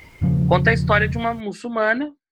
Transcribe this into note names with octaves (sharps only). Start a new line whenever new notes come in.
E1 C#3 F3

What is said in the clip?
Conta a história de uma muçulmana